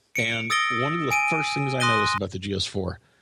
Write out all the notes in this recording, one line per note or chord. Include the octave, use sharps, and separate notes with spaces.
C#7 D7
D#6 E6 A6 A#6 D7 G7
G#5 D7 D#7
C6 D#6 F#6 A#6 D#7 G7